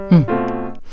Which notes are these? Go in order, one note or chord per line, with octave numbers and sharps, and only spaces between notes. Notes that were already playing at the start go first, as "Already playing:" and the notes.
Already playing: G3
B2 A3 C4 F4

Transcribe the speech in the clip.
Mm.